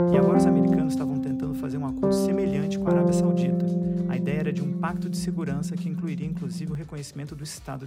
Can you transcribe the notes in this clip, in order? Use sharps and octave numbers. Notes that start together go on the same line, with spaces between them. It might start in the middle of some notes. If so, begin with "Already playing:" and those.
Already playing: F3
G3
C4
G3
F3